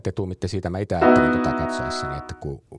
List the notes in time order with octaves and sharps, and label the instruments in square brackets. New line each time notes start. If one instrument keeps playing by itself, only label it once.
[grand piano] B3 D#4 E4 F#4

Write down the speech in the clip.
te tuumitte siitä? Mä itse ajattelin tota katsoessani, että kun